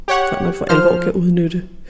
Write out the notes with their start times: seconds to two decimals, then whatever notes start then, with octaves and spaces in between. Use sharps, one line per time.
0.08 G4 C#5 F#5
0.69 F3 C5 F6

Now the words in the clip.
før man for alvor kan udnytte